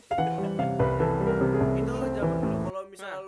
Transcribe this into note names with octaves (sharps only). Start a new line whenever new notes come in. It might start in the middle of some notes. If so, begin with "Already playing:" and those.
F5
E3 F#5
G3
C3 F5
C2 B4
E3 A4
G3
A#4
C3
G#4
C2
A3
C4
E3
A2